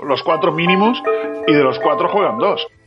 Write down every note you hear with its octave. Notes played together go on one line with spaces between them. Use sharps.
G4
D5 G5 C6
G4
D5 G5 C6
D4
A4 E5
D4
A4 E5
C5
E5 G5 C6
C5
E5 G5 C6
A#4